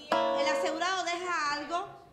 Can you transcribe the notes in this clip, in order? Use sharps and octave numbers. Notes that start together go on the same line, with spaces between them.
A#3 E4 C#5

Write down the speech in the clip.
el asegurado deja algo